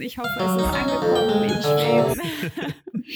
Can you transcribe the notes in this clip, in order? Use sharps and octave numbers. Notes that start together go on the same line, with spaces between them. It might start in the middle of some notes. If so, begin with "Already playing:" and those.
F5
F#3
D#4
C#4
D#4
F2
G5
G#3
G#5
D3
A#2
C3